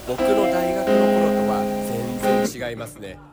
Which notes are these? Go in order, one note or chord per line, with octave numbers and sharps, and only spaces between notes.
C4 E4 G5
F5
G5
G#3 C4
G#3 C4 G5